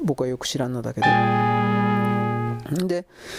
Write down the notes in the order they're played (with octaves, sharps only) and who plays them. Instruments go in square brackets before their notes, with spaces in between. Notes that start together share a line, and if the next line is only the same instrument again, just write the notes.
[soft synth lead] A#2 [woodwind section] G3 [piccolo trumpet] G#4 [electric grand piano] G5 G#5 A6